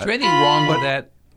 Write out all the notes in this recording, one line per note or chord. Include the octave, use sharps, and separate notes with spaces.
F4 B5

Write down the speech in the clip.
Is there anything wrong with that?